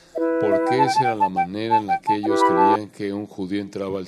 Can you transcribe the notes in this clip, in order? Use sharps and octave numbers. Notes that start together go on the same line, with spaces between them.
E4 B4 E5
E5
G5
A5
G5
A5
G5
A5
G5
A5
G5
A5
E4 G4 B4 G5
B5
A5